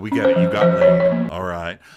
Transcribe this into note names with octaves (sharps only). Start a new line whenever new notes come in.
C#4
C5
F3
F3 C5
C#5
F3
C#5
A#3